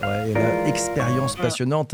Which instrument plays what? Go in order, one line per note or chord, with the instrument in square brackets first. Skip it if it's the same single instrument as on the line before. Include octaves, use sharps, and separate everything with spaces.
[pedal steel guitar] F5
[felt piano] E3 F3 G#3 [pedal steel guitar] F4 A#4 [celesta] D5
[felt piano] G#1 [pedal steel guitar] C#5 C#6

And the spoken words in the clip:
Ouais, et la expérience passionnante.